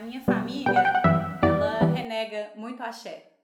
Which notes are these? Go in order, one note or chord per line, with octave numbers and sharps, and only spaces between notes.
B2 G3 B3
B2 G3 B3 G5
F#5
G5
F#5
F#2 E3 G3 B3 E5
F#2 E3 G3 B3 D5
E3 G3 B3